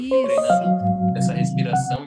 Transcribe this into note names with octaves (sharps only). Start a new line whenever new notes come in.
C5
C#5
D#5
F#3 F5
F#3
G#2
F#3
C3
D#3
C3
C3
C#3 F#5